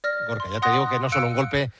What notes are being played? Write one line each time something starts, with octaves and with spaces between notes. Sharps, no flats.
D5 F6 A#6
C6
F#5 C6 D#6 F#6 A#6
F5 E6 F#6 C#7 D7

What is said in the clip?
Gorka, ya te digo que no solo un golpe.